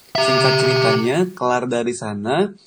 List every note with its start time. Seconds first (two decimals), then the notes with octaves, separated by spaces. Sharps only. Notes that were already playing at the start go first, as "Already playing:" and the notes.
0.15 G4 E5